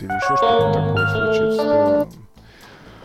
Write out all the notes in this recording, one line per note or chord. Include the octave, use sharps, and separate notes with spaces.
F#5
C#5
A#3
G#1
F6
A3
D4